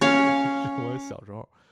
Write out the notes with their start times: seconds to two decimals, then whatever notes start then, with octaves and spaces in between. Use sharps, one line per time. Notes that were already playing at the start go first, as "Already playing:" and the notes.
0.01 C#4 C#5 F5